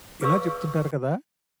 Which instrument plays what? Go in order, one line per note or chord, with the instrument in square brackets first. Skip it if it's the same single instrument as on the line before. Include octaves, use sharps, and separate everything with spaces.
[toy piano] G#4 B4 D5 F5 C#6 E6